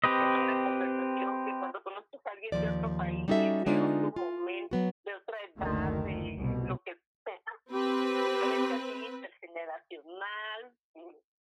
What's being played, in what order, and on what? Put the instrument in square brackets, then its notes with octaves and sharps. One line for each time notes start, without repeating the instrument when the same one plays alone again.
[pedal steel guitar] C4 G4 B4 D#5
[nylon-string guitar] D#2 G#2 F3 D5
G3 C#4 D#4 F#4 A4 E5
D3 G#3 B3 D4 D#4 F4
F4
F#3 B3 F#4
[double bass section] F#1 D2 D3 D#3 A3
C2 B2
[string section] C4 B4 [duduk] G4